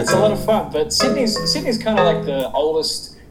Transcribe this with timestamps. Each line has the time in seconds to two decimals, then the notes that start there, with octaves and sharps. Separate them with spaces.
0.07 D3 G3 F4 C5
1.00 E3 G3 G#3 G#4 C#5
1.36 E3
1.97 E3 G#3 G#4 B4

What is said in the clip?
It's a lot of fun. But Sydney's Sydney's kind of like the oldest.